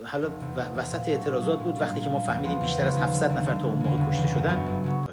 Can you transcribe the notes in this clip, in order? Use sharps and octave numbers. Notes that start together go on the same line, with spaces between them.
F1
E2 C3
F1
E2 C3
A#2
F#3 A3 D4
A#2
F#3 A3 D4
A#2
G3 A#3
A#2
G3 A#3
E2
C#3 F3 G#3 B3
E2
C#3 F3 G#3 B3
D#2
D3 G3
D#2
D3 G3
E1
E2 C#3
E1
E2 C#3
G1
F#2 C#3 F#3 B3
G1
C#3 F#3 B3